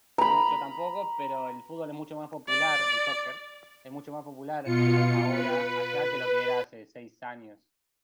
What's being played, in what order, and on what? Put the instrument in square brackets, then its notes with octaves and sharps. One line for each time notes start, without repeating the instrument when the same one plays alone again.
[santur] A#5 B5
[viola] D5
[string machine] B2 F4 C#7
B4